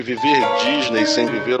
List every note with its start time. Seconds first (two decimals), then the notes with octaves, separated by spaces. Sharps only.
0.17 A5
0.40 A#3 B4 C#5 F5
0.66 D5
0.97 D#4
1.27 C#3